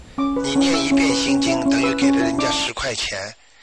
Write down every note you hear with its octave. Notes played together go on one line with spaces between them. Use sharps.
C#4 D6
B4
C#4
E4 E6
C#4
B4
C#4
E4
C#4
B4 E6
C#4
E4
D4 D6